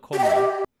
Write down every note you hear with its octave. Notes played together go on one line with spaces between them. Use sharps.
G4
G5
D#5
E5
G4